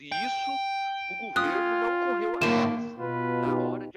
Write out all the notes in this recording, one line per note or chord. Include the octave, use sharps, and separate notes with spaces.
G5
C#4 F4 D#6 F#6
A2 D3 D#3 A#3 E7
B2 F4 B4
D#4 G4